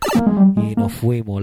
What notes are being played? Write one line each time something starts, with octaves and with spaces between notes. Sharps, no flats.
A#3
G#3
G3
G#3
A#3